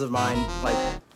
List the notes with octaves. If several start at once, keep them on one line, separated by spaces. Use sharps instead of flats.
G#2 F3 B3 E4
A1 E4 A#4
E1 F3
D#3 F#3 C4
D1